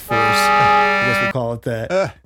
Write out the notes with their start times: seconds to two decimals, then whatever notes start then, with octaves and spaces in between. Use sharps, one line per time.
0.11 G3 G#4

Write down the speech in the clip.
force. I guess we'll call it that.